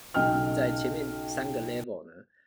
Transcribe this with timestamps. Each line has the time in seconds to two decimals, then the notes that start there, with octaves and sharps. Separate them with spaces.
0.14 B1 C#3 D#5 G5 F6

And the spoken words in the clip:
在前面三个 level 呢，